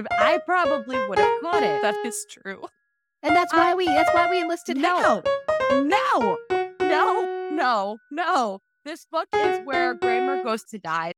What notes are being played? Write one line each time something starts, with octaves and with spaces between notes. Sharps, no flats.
F5
D#5
C#5
C5
G#4
A#4
G#4
F5
F#5
F#5
F5
D#5
F5
D#5
C#5
D#5
C5
C#5
C5
A#4
F#4
F#4
G#4
F#4
F4
F#4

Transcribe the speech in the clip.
have I probably would have caught it. That is true. And that's I- why um, we that's why we enlisted No. Hangout. No, no, no, no. This book is where Grammar goes to die.